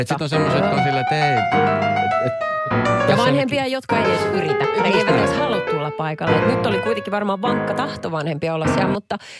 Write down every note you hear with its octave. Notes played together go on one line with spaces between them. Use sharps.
F#2 D#3 G3 A#3 D#5
E5
F5
F#5
F#5
G5
F#5
F5
G#2 D#3 G3 A#3 F#5
E5
F5
F#5
E5
D#5
A#1 A2 F#3 B3
D5
C#5
C5
G#1 F#2 D#3 G#3 A#4
A4
G#4
G4
G#4
A4
A#4
B4
D#2 C#3 F3 A#3 C5
C#5
D5
B4
A4
A#1 G#2 F3 A#3 B4
C5
B4
C#5
G#1 G#2 D#3 G#3 B3
F#1 E2 C3 D#3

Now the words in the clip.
Että sitten on semmoisia, jotka on silleen, että ei, et, et, Ja tässä vanhempia, nekin- jotka ei edes yritä. Just Tai eivät näin. edes halua tulla paikalle. Et nyt oli kuitenkin varmaan vankka tahto vanhempia olla siellä, mutta